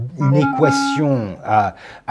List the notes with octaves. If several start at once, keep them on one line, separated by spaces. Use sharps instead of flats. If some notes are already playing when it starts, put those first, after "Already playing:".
G3
F3
C#4
C4
C#4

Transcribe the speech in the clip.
une équation à,